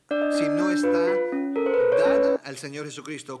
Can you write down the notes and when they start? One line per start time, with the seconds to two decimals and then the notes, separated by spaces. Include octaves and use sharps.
0.11 D4 D5
0.22 D#5
0.33 D4 D5
0.60 D4
0.83 F4 B4
1.07 F4
1.32 C#4
1.56 A4 A#4
1.66 C5
1.74 B4
1.80 A4
1.92 C#5
2.05 C#4
2.11 B4